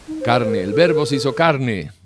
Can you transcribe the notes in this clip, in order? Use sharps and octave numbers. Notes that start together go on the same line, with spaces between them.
D#4
C5
C5
A#4
A4
A#4
A4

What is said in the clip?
carne. El verbo se hizo carne.